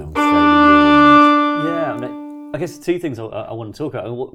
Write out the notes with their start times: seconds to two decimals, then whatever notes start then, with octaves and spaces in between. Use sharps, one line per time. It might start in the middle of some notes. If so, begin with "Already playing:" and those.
0.15 D4 D6